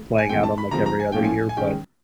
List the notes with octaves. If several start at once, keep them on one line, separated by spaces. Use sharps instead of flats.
G#5
E3 A3 C4 G5
A5
B5
D3 F3 G#3 C4 A#5
A#5
G#5
A#2 F3 A3 C#4 G5
G#5
G#5
D#3 G#3 C#4 G5